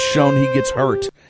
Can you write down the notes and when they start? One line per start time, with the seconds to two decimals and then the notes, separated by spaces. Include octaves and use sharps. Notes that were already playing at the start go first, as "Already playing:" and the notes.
Already playing: C5
0.78 G4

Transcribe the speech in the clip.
shown he gets hurt